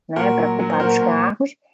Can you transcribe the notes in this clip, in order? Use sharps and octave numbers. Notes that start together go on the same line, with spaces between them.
A#2 F#4 A#4
F#3
F#3
C5
A#2 F#4 A#4
A#2